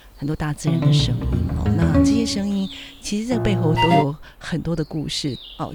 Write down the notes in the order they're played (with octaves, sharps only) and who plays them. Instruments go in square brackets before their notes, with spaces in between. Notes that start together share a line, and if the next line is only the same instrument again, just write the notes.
[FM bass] E3
D3
A#1
C2
F2
D#1
G#2
E2
C#4
[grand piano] A#1
[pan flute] A#5 [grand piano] B6
[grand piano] C#3 G3 [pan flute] F5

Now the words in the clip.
很多大自然的声音哦。那这些声音其实，在背后都有很多的故事哦。